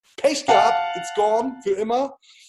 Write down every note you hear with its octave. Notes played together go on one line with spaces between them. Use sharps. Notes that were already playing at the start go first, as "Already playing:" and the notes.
F5 F#5 A5